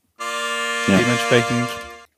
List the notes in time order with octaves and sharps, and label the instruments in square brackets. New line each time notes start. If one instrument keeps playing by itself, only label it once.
[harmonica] A#3 F4 D5